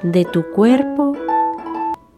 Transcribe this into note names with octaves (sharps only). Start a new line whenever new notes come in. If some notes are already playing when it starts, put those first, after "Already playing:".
Already playing: D5
E4 B4
C#4 C#5
E4 B4
A5
E4 A5
B5
A5